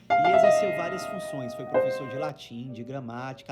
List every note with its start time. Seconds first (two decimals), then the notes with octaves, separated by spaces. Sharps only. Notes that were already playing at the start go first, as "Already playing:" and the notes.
0.10 F5
0.24 F5
0.33 E5
0.43 D#5
1.74 C5